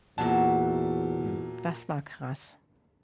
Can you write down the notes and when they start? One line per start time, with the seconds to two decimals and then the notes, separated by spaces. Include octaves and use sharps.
0.18 E2 A#2 F#3 F#4 E5 A5